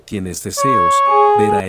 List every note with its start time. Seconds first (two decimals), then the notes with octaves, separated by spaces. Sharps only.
0.58 C#5
1.07 G#4